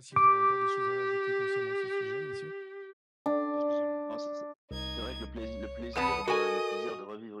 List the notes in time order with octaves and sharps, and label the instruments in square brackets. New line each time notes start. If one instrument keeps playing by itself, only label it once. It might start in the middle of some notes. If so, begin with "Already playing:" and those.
[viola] G4 [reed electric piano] D6
[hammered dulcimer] D4
[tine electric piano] C2 [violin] D#4 G#6
[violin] C#5
[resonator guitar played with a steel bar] E2 B3 A5 [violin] D#6 C#7
[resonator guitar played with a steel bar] F#4 G#5 [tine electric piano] A4 A#4 [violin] D#5 D#6